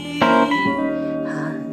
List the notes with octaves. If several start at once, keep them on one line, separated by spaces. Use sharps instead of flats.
A#3 C#4 E4 A#4 C5
B5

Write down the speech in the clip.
还